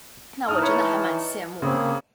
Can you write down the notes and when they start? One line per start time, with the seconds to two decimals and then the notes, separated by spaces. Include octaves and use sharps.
0.48 E3 D#4 A5 D#6 F6
0.62 B4 C#5
1.62 C#3 A#3 C4 G#4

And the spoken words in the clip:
那我真的还蛮羡慕。